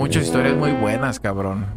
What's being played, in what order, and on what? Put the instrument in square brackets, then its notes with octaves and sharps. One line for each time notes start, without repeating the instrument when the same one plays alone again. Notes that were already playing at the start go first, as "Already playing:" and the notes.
Already playing: [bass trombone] E2
[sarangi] B3
C4